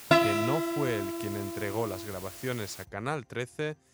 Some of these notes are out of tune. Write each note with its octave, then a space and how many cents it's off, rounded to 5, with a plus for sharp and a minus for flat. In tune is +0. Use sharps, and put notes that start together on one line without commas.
E4 +40 E5 +0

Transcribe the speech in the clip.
que no fue él quien entregó las grabaciones a Canal 13,